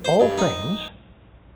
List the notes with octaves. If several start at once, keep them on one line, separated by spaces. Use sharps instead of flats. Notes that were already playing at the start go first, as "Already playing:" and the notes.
C5
G2
D#4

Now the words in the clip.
all things